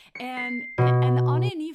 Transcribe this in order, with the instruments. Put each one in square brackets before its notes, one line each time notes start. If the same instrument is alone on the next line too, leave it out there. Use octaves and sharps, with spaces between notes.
[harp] C#7
C7
B2